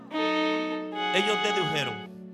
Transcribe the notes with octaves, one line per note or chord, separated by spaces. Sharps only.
D#4 A4
G#4 F#5